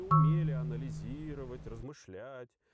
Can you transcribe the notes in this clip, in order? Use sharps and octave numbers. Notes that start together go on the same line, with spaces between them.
D#3 C#6 E6